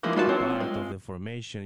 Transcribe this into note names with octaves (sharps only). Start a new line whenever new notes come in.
E3 F3 G#3 A#3
A3 F4 F#4 A4 A5
C4 C#5
G#3 F4